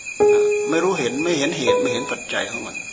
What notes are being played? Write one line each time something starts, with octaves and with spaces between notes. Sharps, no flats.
G#4
B4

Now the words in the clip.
ไม่รู้เห็นไม่เห็นเหตุไม่เห็นปัจจัยของมัน